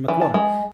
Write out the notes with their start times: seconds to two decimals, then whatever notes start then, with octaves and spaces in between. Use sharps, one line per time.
0.08 E3
0.21 A5
0.34 G#3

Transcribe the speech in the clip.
ماكلورن.